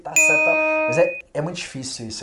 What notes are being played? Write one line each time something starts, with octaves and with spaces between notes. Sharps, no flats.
D#4 D#7